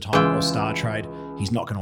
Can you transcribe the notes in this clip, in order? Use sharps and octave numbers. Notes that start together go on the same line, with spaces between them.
C#2 E3 G#3 F4 G5 E6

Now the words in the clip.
Time or Star Trade, he's not going